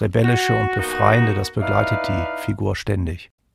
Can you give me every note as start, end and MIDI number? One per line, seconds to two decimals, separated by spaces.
0.23 0.76 66
0.79 1.50 58
0.79 1.50 59
0.79 1.50 63
0.79 1.50 66
1.61 2.50 63
1.61 2.50 64
1.61 2.50 71
1.61 2.50 74
1.61 2.50 77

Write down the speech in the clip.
Rebellische und Befreiende, das begleitet die Figur ständig.